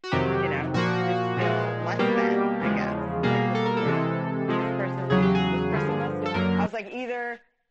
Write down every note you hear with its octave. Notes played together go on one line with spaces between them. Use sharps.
F#4
F2 C3 D#3 F#3 G4
A#2 F3 A#3 F#4
A#2 F3 G#3
B2 G3 A#3 G4
E2 C#3 F3 G#3
B2 G3 A#3 G#4
A4
A#4
A4
C3 E3 G#3
C3 F3 G#3
E2 C#3 F#3 G#4
G4
G#4
G2 D3 F3
A4
F#2 D3 F#3 A#3 A#4